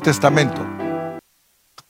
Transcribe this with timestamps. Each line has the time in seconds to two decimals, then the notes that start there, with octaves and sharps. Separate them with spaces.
0.02 G2
0.27 E3 B3 E4 G4
0.53 G2
0.79 E3 B3 E4 G4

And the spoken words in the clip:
Testamento.